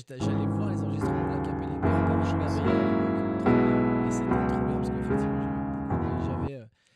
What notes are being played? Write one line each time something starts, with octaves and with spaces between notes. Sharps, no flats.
G#1 G#2 E3 G#3 C#4
D#2 C#3 F#3
F#1 F#2 C#3 E3 A#3
G#2 F#3 A#3 C#4 E4
B1 B2 G#3 B3 E4
C#2 B2 F#3
D#2 C#3 G#3
F#1 E2 B2